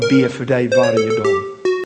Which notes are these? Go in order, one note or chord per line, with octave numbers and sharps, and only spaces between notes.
A#4
C5
C#5
A4
A4
G4
F#4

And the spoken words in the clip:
ber för dig varje dag.